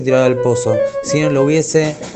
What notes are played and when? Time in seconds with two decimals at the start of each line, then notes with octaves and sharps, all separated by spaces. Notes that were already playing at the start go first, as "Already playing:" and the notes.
0.09 D5
0.22 C5
0.36 B4
0.51 B4
0.66 C5
0.74 D5
0.79 C#5
0.93 C#5
1.08 C#5
1.23 C5
1.37 C5